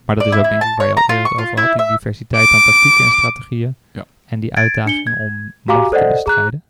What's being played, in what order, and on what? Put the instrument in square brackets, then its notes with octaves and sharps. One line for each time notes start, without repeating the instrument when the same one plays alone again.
[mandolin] D5
E4
E4
A5
C#5
A#5
F4
C#6
F4
E4
E5
[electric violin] D6
[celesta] G#6 A6 D7
D4 C#7 G7
G#6
F#4 G4 F5 G#5 A#5 D6
A4 C5 D5 D#5 F#5
G#4 A#5 F#6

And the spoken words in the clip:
Maar dat is ook denk ik waar je al eerder het over had. Die diversiteit aan tactieken en strategieën. Ja. En die uitdaging om macht te bestrijden.